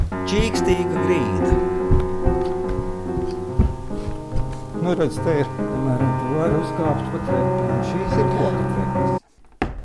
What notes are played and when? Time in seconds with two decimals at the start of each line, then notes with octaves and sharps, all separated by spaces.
0.12 F#2
0.54 F3 C4 F#4
0.96 F#2
1.37 F3 C4 F#4
1.80 F#2
2.22 F3 C4 F#4
2.64 F#2
3.06 F3 C4 F#4
3.49 C3
3.90 D#3 G#3
4.32 C3
4.74 D#3 G#3
5.16 C3
5.59 D#3 G#3
6.00 C3
6.42 D#3 G#3
6.85 C2
7.27 C3 F#3 C#4
7.69 C2
8.11 C3 F#3 C#4
8.53 C2
8.95 C3 F#3 C#4